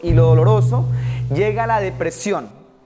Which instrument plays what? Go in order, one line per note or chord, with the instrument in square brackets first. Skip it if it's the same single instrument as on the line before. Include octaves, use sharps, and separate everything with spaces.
[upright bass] A#1 B2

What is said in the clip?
y lo doloroso, llega la depresión.